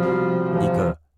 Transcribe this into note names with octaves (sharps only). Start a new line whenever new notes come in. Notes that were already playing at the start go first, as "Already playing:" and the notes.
Already playing: C2 B2 F3 G3 C4
F1 E2 C3 F3